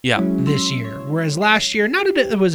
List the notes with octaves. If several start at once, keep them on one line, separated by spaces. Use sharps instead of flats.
F#3 G#3 C#4 E4
C6 E6
C#5
C7
G4